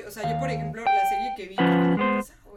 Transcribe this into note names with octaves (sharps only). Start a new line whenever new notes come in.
D#2 F5
G5
F3 C#4 F4 B4 C5 F#5
G#3 B3 C5